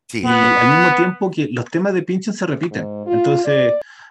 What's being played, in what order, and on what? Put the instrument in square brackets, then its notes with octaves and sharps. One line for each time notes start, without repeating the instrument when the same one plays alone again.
[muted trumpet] B3
[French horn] G#2
F4
D5